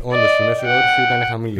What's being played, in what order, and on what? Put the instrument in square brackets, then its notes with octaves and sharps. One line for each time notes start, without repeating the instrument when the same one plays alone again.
[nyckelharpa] D5 D#5
F#5 G5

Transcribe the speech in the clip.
Όντως η μέσο όρη σου ήταν χαμηλή.